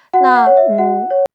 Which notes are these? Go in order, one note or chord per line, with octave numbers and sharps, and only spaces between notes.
F#4 F#5
F#5
C#5
E5
F#4 F#5
C#5